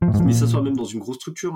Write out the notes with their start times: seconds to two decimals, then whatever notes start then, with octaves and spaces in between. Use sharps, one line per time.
0.02 F3
0.08 A2
0.14 G#2
0.20 F3
0.26 A#2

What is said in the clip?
Mais ça soit même dans une grosse structure.